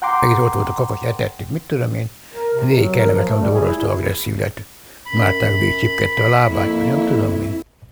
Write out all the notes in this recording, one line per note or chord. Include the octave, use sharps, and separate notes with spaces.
F#5 G5 A#5 C6 D6
A#4
C3
F#3
A#4
F3
A3
G3
G#4
E4
F#2 B5
F2 A#3 E4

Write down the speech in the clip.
Egész ott volt a kakas, etettük, mit tudom én, de végig kellemetlen, de orosztó agresszív lett. Márták végig csipkedte a lábát, mert nem tudom mi.